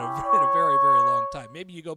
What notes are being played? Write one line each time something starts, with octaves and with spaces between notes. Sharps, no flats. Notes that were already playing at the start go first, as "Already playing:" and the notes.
Already playing: C#4 E4 G4
C#5